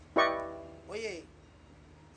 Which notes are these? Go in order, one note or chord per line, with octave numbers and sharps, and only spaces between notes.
E4 G4 B4 D5 D#5 C#6